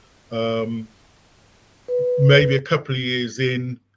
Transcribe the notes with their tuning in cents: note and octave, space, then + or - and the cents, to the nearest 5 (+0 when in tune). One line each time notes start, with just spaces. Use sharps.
B4 +5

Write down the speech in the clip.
Um, maybe a couple of years in,